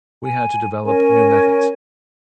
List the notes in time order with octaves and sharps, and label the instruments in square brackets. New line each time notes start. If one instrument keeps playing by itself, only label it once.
[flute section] G#5
C#4 A#4 C#5 G#5